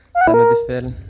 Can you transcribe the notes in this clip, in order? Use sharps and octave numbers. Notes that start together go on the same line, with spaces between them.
F5
F#5
E4
A#4